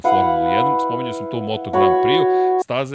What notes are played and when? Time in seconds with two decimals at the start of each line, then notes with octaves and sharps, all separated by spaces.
0.04 E4 B4 F5 F#5
1.73 F#4 C#5 B5